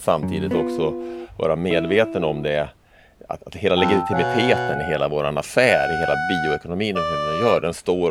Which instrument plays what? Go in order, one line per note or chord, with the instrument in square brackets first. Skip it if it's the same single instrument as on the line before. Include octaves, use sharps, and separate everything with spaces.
[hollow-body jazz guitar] F#2
B3 F4
E4
[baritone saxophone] F2 [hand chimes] G5 A5 E6
[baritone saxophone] B2 [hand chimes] C#5 F5 G#5 [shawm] F#5
[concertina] F#5
D5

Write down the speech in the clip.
samtidigt också vara medveten om det att, att hela legitimiteten i hela våran affär, i hela bioekonomin hur vi gör, den står